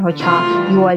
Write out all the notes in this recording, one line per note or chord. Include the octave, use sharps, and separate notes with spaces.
D3
C3 E3 F4
F3 A3
E3 G3
D3 F3